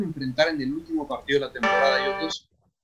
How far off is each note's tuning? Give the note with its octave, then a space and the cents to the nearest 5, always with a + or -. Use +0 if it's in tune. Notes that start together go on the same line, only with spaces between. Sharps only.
G3 +0 A4 +15 D5 -15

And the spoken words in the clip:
a enfrentar en el último partido de la temporada ellos dos.